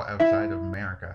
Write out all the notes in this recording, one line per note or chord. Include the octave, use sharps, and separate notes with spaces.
E4 E5